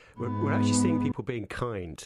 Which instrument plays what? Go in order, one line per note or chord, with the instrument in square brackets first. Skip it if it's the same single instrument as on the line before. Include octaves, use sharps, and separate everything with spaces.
[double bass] G#2 B3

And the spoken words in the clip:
we're, we're actually seeing people being kind.